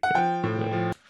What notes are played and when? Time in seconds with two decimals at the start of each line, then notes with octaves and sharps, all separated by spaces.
0.03 F#5
0.14 F3 G5
0.43 A2
0.72 F3